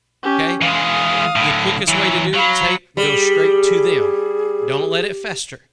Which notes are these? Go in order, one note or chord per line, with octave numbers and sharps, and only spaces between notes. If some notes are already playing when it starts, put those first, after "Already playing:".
C#4 G4
E3 G#3 F5 D#6
A2 D3
E3 F#3
F#3 F5 B5
G3 G#4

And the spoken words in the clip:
Okay, the quickest way to do it, take go straight to them. Don't let it fester.